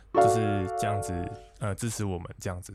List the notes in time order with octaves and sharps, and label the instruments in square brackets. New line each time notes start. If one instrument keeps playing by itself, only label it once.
[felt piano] F#4 A4 D5 F5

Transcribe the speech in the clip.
就是这样子，呃，支持我们这样子。